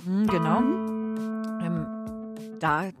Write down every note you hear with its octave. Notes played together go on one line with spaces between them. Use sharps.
A3 B5 D#6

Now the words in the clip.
Hm, genau. Mhm. Ähm, da